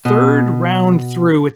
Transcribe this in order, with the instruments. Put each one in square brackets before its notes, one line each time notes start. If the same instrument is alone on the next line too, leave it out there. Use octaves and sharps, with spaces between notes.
[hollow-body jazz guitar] B2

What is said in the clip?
third round through at